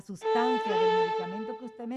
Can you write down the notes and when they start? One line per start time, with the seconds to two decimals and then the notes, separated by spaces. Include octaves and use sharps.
0.23 A4
0.69 A4